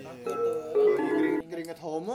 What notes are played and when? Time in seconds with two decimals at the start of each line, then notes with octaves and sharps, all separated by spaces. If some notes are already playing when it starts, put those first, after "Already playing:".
0.26 A#4
0.75 G#4
0.87 F#4
0.99 D#4
1.11 F4
1.23 F4